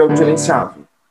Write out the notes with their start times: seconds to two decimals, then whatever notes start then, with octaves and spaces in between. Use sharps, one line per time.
0.09 A2 D3 F#3 B3 D4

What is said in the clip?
autogerenciável.